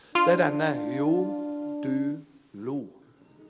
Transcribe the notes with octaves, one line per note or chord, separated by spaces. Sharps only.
D4 F4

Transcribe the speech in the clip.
det er denne Jo, du lo.